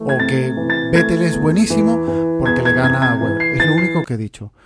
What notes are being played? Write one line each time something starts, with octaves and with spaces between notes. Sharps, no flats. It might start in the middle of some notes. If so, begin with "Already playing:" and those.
Already playing: E3 A3
G#6
C3 A6
E3
A6
A3 G#6
E2
E3
E3
E2 G#6
G#6
C3 G#6
G#6
E3
C7
E3 A6
C7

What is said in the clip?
O que Vettel es buenísimo porque le gana a Weber. Es lo único que he dicho.